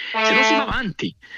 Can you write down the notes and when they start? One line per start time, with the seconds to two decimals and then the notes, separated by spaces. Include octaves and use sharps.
0.15 A3